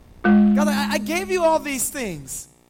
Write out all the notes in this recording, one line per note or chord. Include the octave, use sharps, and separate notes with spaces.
G#3 F4